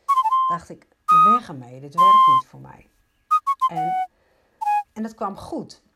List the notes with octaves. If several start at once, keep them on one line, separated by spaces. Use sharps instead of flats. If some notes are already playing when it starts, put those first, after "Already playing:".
C#6
C6
A5
C6
D#6
C6
D#6
C#6
C6
F#5
A5
G#5